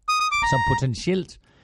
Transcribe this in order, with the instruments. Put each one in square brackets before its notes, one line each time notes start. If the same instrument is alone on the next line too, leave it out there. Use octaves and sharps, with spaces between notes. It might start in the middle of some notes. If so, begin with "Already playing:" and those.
[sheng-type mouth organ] D#6
D#6
D6
A#5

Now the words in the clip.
som potentielt